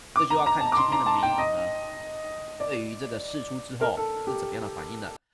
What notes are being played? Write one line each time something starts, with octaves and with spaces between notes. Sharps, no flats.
D6
A#5
A#5
A5
D6
C6
A#5
A5
G5
D#5
D5
A#4
A4
G4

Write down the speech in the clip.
这就要看今天的美股呢，对于这个释出之后是怎么样的反应了。